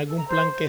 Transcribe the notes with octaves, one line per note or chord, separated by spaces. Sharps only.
A4
A#5
C5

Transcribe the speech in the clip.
algún plan que